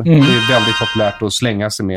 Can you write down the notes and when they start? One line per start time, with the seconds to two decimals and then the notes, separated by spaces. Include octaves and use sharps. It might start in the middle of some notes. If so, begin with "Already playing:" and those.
0.21 A#5 C6 D#6 F6 G6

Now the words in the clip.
Mm. Det är väldigt populärt att slänga sig med.